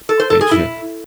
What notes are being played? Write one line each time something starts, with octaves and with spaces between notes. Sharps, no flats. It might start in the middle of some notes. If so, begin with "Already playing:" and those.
A4
C5
A4
G#4
E4